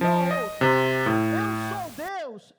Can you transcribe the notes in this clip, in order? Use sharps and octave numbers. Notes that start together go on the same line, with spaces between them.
F3
D#5
C3
A2